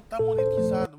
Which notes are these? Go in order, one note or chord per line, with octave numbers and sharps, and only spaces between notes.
A#2 A4
C5
F3 A3 C5